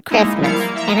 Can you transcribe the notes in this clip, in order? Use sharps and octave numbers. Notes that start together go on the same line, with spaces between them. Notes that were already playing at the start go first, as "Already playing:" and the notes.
G#3 A#3 D#4 E4
F3 G3 E4 A#4 F5 C#7
A#3
E5 A#5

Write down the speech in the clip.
Christmas, and